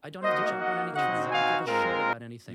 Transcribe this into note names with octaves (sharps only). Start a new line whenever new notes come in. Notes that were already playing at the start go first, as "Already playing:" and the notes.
A#3 D#4 F#4 C5 D#5
D#5 F#5
C4 D#4 F#4 D#5 F#5
F5 G#5
G#3 C4 F4 A#4